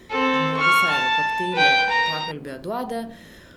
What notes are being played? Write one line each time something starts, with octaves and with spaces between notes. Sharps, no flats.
C4 A4
C#6 F6
A5
B4 G5
A#5